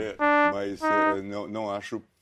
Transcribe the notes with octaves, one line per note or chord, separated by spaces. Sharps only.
D4
D#4